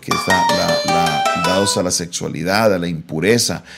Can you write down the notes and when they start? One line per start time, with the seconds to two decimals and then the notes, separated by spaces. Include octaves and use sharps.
0.11 D6
0.30 A#5
0.49 D5
0.68 D5
0.88 G4
1.06 G5
1.25 E5
1.44 B4